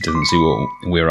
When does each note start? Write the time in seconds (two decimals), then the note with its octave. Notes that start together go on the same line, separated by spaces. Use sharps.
0.01 B6
0.08 D6
0.15 C6
0.22 C#7
0.29 B5